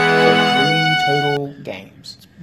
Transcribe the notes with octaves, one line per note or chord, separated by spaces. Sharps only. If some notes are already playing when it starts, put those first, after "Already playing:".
Already playing: E3 G#3 B3 F#5